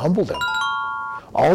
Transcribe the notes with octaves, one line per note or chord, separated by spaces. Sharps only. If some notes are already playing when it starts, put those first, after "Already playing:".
B5
F6
A5
F6
C#6